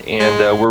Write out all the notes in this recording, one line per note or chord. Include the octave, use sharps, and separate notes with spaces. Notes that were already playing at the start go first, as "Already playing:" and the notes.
G#3